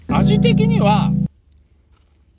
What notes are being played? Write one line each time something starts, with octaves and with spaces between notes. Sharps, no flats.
C#2 C#3 E3 G3 B3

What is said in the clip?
味的には、